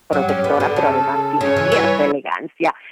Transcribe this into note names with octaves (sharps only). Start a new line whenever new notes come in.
F#3 G4
C#4
B3
D3
C#3 A4
C#3 C#5
E3
E3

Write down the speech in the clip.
protectora, pero además tiene cierta elegancia.